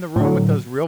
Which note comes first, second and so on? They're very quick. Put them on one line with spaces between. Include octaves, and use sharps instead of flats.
A2 D3 F#3